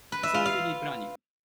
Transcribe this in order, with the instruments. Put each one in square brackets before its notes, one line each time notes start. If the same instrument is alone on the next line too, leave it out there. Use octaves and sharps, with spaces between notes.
[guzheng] B4
E5
F4
F5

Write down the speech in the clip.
まあ、そういうディープラーニング。